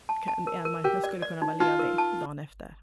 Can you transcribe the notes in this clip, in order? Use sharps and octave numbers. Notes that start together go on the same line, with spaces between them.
A5
A5
A#4
A#4
G4 A#4
D5
D5
D#4
D#4 F4
A#4
A5